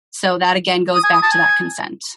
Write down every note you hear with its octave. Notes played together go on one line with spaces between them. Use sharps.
D#6
G#5
D#6
A5
G#5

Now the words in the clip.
So that again goes back to that consent.